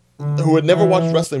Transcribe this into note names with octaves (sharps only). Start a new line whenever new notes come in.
D3
E3